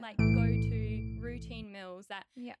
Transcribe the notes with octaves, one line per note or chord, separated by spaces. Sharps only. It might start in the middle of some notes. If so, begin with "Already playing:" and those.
B1 A2 E3 A3 D7